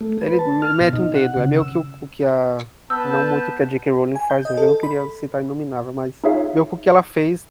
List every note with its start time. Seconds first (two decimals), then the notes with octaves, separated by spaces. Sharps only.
0.01 A3
0.22 B4
0.39 A5
0.62 F6
0.81 B2
0.94 D#4
1.15 F#5
1.37 C#3
1.60 E6
2.90 B3 B4 A5 E6 G6
4.16 G#5
4.30 G6
4.45 D#5
4.57 A4
4.83 B5
6.24 D#4 F4 G#4 C#5 E5 F5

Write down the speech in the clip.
ele me- mete um dedo, é meio que o, o que a, não muito o que a J.K. Rowling faz hoje, eu não queria citar Inominável, mas meio que o que ela fez